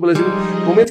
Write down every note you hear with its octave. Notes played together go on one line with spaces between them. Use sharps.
F3 G3 G#3 D#4 G#4 D#5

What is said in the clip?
pela segunda. No momento